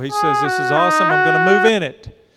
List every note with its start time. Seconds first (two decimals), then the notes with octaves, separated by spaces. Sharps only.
0.11 G#4
0.45 F#4
0.77 D#4
1.10 F#4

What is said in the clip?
He says, This is awesome. I'm going to move in it,